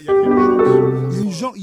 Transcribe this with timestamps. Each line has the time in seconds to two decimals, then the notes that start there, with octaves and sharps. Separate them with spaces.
0.08 G4
0.23 G3 B3 D4
0.31 G4
0.37 F#4
0.59 A4
0.66 C3 G4